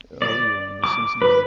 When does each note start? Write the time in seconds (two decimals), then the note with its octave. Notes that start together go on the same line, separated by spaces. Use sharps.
0.22 D5
0.84 D6
1.22 B4